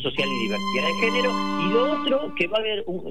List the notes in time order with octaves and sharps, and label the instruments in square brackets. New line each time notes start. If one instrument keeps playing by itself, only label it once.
[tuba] G3 [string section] C6
[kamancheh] D4